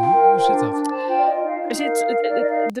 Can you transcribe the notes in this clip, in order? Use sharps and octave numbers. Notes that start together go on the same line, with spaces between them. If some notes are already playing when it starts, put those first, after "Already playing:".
Already playing: F4 G5
A#4
C5
D4
D4
C5 A5
F4 G5
D5
F4 D#5
D#4 F5
D#4
A#4
A#4
D#4
D5
D#4 D#5
F5